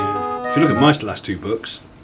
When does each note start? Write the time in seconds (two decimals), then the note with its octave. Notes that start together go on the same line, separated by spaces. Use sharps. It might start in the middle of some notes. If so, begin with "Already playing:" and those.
Already playing: G#4
0.14 B3
0.44 D#5
0.75 C#4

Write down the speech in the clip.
Yeah. If you look at my last two books,